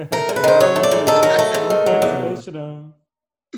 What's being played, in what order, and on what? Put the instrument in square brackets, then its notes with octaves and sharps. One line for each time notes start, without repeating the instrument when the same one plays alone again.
[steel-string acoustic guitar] A3 A#4
G#2
B4
D#3 C5
F#3 C#5
A3
D5
G#2
D#3 A4
F#3 A#4
A3 A4
G#2
D#3
F#3
E2